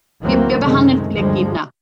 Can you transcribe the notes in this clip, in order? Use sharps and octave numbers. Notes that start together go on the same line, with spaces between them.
D2 E3 F#3 A3 A#3 C4
F#1 F#2 C3 D#3 G#3 A3
D2 G2 F3 G3 G#3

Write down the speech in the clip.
wir, wir behandeln viele Kinder.